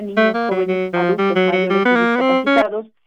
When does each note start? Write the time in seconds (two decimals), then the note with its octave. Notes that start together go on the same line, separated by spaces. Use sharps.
0.17 A3
0.34 A#3
0.51 F#3
0.68 F#3
0.93 F3
1.18 G3
1.36 F#3
1.52 F#3
1.70 G3
1.85 B3
1.95 A#3
2.16 B3
2.21 C4
2.46 C#4